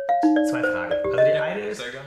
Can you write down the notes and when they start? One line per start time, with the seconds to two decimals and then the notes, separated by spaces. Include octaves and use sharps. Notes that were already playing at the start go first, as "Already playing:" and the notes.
Already playing: C#5
0.09 F5
0.23 D#4
0.36 D5
0.64 C5
0.91 D5
1.04 G4
1.18 D#5